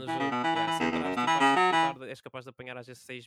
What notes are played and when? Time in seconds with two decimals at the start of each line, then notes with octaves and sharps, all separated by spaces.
0.07 E3
0.19 C#3
0.31 B2
0.43 E3
0.55 E3
0.67 E3
0.80 E2
0.91 E2
1.03 F#2
1.16 B2
1.27 E3
1.40 C#3
1.56 F#3
1.72 E3